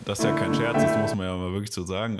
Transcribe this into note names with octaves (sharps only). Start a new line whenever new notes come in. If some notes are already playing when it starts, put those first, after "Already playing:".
D3 A3 E4
D3 A3 E4
D3 A3 E4 E5 G5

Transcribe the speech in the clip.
das ist ja kein Scherz, das muss man ja mal wirklich so sagen.